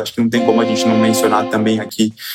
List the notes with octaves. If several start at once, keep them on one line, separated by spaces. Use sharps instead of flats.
C4 F4